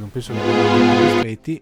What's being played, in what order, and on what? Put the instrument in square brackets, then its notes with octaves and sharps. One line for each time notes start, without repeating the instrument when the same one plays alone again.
[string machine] G#2 B3 F4 G#4